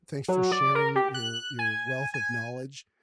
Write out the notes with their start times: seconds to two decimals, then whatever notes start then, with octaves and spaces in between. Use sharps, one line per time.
0.28 F#3
0.52 D5
0.75 A#4
0.95 G4
1.14 F#6
1.59 G#5
2.14 G#5